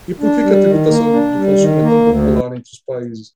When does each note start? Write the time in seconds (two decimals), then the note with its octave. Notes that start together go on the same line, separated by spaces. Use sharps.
0.20 D4
0.42 G3
0.66 D#3
0.89 A#3
1.13 D4
1.35 G3
1.58 D#3
1.81 A#3
2.05 D2